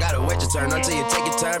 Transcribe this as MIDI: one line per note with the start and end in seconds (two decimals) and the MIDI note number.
0.19 0.44 41
0.59 0.90 60
0.91 1.53 58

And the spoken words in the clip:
Gotta wait your turn until you take your turn.